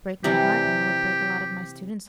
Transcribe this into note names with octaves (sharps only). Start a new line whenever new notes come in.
C3 E3 G3 G4